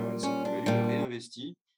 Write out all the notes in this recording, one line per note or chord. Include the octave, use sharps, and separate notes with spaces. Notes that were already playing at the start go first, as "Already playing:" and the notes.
Already playing: A#2 G3
C#4
D4
A#2 G3